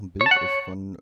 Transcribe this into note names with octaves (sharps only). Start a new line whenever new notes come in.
C#5
A5
F#5
C#5